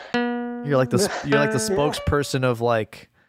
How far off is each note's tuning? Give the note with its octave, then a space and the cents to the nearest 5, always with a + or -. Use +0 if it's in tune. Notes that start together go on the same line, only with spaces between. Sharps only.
B3 -45
A3 -15
D5 -40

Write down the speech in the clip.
you're like the you're like the Yeah. spokesperson of like